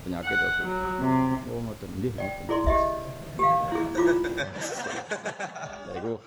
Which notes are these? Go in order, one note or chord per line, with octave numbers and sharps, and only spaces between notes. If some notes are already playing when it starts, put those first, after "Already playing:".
F#5
F#3
C3
D5 G5
E4 G#4 D5 C6
G4 D#5 E5
G4 F5
E4 G#4
E4 F4 D6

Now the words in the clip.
penyakit ya tuntas. Oh ngoten, nggih ngoten. Iku